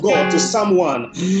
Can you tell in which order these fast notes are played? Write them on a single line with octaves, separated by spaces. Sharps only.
C4 G#4 F#3